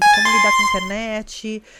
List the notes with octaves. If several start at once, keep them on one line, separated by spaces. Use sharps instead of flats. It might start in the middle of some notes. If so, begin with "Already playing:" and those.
G#5
A6
C6